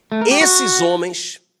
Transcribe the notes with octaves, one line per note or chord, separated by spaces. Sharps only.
A3
A#4
G4
F#4